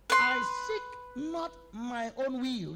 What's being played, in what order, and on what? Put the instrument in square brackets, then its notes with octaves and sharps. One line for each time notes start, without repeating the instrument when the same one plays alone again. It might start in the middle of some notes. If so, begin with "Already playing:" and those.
[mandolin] B4 C6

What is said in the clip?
I seek not my own will.